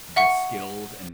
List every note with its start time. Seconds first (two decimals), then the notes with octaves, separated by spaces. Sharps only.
0.16 E5 F#5 C#6 C#7